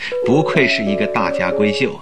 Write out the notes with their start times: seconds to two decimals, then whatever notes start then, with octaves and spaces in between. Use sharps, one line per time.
0.12 B4
0.22 F#4 A4
0.33 C#5
0.54 C#4 E5
0.71 E5
0.87 F#4 A4 D5
1.19 C#4 C#5
1.26 D5
1.34 C#5
1.52 G#4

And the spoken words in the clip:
不愧是一个大家闺秀啊。